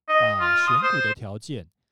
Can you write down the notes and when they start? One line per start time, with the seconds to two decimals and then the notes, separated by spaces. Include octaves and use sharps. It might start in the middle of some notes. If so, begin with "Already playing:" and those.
0.09 D#5
0.40 F4
0.68 D#6
0.83 C5